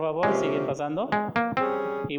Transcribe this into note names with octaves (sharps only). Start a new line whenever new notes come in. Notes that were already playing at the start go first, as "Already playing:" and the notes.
C3 F3 G#3 A#3 C#4 G4
G#3
A#3
G3 C4 C#4 G#4